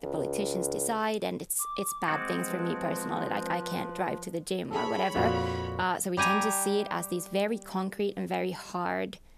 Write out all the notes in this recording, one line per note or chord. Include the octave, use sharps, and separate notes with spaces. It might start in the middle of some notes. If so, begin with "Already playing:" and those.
C#2
D6
G#3 C4 F#4
F3 B4
G#4 A4 C#5 B5
F2 A#2 F4 F#4
G3 G4 G#5 A#5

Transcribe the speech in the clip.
the politicians decide, and it's it's bad things for me personally, like I can't drive to the gym or whatever. Uh, so we tend to see it as these very concrete and very hard